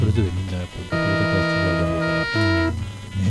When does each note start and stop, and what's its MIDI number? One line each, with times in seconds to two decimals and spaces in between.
0.92 2.23 52
0.92 1.81 70
0.92 2.23 75
2.02 2.67 70
2.35 2.69 64